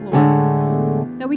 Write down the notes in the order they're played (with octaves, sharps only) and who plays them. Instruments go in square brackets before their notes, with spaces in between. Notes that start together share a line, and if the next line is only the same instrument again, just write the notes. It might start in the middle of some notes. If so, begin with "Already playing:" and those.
[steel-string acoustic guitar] A2 D3 G#3 A3